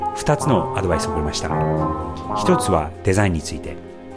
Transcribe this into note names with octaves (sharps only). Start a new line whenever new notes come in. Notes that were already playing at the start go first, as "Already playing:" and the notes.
G#4
C3
A3
G4
D#2
C4
G#2
B3